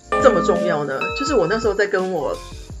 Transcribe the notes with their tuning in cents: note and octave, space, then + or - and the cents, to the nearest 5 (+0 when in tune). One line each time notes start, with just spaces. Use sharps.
G#3 +30 C4 +0 D5 +25
A#4 -20 E6 -20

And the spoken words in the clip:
这么重要呢？就是我那时候在跟我